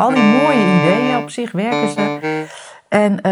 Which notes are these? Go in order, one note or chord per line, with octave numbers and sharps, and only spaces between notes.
D#3
D3
D3
D3
D#3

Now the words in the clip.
Al die mooie ideeën op zich werken ze. En